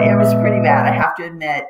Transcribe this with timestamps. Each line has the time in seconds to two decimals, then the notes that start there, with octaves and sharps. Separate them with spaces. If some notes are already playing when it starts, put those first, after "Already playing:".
Already playing: A#2 G#3 B3 B4 D#5 E5
0.20 E5
0.45 D#5
0.70 C#5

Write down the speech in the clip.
It was pretty bad, I have to admit.